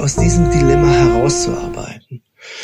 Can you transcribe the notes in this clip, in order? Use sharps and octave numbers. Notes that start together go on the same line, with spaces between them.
A1 F4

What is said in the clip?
aus diesem Dilemma herauszuarbeiten.